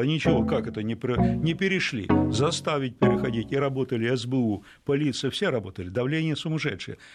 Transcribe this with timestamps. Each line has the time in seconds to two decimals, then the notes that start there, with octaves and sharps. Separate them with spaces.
0.25 E2 C#3 E3 A3 C4
1.16 C#2 B2 F#3 A#3
2.09 F#2 C#3 F#3 B3 D#4
3.02 C2 B2 G#3 C#4 F#4